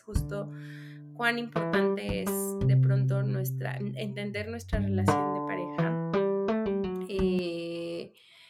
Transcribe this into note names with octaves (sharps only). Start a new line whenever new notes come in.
D3
E3
G3
F#3
G3
C3
F#2
G2
D3
E3
G3
A3
G3
F#3
F#3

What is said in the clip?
justo cuán importante es de pronto nuestra, entender nuestra relación de pareja, eh,